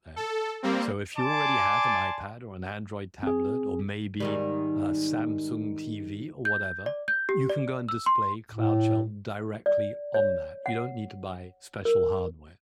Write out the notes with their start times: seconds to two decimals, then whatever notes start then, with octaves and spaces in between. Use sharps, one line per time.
0.16 A4
0.63 G3 A#3 C4
1.17 D5 G#5 A5 C6 D6
3.23 C4 G#4
4.20 G#2 D#3 G3
6.45 G6
6.86 D5
7.08 G6
7.29 G4
7.49 D5
7.89 E6
8.06 C6
8.51 A2
9.66 D5
10.14 C#5
10.66 F#5
11.85 A#4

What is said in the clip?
there. So if you already have an iPad or an Android tablet or maybe a Samsung TV or whatever, you can go and display Cloud Shelf directly on that. You don't need to buy special hardware.